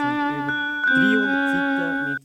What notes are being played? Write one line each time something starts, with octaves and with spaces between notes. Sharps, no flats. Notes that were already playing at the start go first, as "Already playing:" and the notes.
Already playing: D4
F#6
F#6
C4 G6
C#4